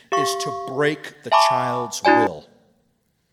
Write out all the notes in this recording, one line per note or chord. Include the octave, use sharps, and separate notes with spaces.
G4 F5 C#6
E5 G#5 A5 B5 C#6 D6
D4 E4 F#4 D5 G#5